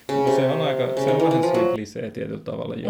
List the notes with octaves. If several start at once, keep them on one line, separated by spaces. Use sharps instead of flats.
C#3
C3
C#3
D#3
E3
E3
F3
F#3